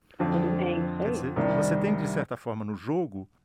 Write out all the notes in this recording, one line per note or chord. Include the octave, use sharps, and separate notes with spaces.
F2 D3 F3 C4 F4
C2 C3 D#3 G3 D4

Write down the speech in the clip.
Tá tudo bem, isso Quer aí. dizer, você tem de certa forma no jogo